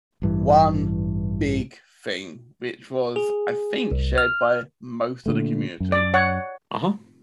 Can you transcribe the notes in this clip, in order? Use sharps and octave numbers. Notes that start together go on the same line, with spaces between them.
A1 G2 E3
G#4
C2
F6
A#2 D3 A3
F#2
D5
C#5 F#5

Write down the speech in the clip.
one big thing, which was I think shared by most of the community. Uh huh.